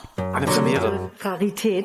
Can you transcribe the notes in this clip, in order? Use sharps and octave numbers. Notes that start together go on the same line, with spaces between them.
F#2
D3 F#3
F#2